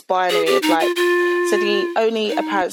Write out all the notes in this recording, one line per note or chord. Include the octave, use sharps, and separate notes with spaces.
G#4
G4
D#4
F4
F4
D#4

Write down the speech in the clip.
binary of like, so the only apparent